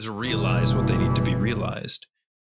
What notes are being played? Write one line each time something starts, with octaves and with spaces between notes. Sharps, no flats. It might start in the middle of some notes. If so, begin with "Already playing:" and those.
F#1 B2 E3 G3